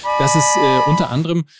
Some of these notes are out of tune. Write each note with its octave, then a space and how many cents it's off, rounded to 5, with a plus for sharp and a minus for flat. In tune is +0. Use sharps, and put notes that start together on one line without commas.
D5 +30 G#5 +35 B5 -5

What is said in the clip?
dass es äh, unter anderem